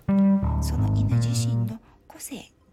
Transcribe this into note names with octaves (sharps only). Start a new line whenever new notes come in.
G3
D1
G#1
A#2